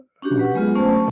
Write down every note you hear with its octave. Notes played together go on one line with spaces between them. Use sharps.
C#4 D4 F#4 G4
B4 F#5
F#3 G#3 B3 F4 G#4
A3 C#4 C5 A5
A5